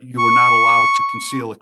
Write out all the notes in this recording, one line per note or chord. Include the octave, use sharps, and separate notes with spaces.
C#6